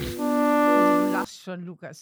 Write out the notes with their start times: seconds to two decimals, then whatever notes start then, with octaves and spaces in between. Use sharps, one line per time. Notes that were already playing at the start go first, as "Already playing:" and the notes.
Already playing: B3 F4 B4
0.19 B3 D4
0.66 F4 B4